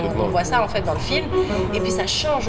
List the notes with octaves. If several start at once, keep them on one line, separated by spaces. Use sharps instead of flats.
G#3
F#3
D#3
F#3
F#4
G#3
F#3
G#3
F#3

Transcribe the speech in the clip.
on voit ça en fait dans le film. Et puis ça change